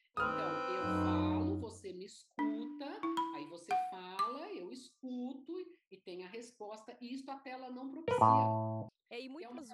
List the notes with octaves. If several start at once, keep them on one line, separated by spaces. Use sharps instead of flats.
G2 D#3 C4 B4 D#6 F6
F#2 F#3 A3 D#4
D4
E4
B5
F#5
D6
A#4 B4
A2